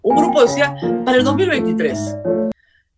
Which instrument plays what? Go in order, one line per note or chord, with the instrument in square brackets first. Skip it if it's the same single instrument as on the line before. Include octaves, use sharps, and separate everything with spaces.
[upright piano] F3 A#3 [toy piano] G#5
[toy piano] G5
[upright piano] C#3 [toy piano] F5
[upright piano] F3 A#3
G#2
F3 A3
[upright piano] G#2 [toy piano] E5
[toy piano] D5
[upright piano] F3 [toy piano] C#5
[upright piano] A3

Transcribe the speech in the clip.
Un grupo decía, para el 2023.